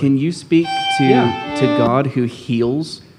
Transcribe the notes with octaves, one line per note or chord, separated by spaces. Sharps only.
G5
A4
D4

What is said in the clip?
Can you speak to Yeah. to God who heals